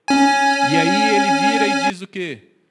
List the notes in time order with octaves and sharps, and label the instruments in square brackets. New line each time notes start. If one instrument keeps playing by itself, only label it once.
[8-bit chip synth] C#4 G#5